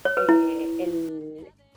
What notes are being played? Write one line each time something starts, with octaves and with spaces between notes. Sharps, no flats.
C#5
B4
E4